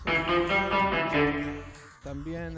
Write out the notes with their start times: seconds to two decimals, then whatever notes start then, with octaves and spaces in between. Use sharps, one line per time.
0.08 E3
0.29 F3
0.50 G3
0.73 G3
0.93 E3
1.14 D3